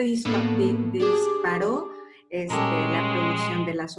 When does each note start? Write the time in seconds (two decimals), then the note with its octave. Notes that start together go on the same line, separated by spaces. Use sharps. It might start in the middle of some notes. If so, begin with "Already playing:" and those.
0.25 A2 A#3 B3 D4 A4
1.00 D4 G4 G#4 D6
2.50 A#2 G3 G#3 C#4 G4 A4 A#4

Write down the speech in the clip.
disparó este, la producción de las